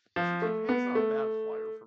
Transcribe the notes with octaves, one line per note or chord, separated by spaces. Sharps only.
F3
A3
B3
A3